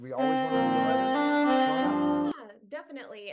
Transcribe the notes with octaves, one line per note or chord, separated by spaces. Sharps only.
C4
A#2 F3 A#3 C4 F4 A#4
D4
C4
G2 F3 D4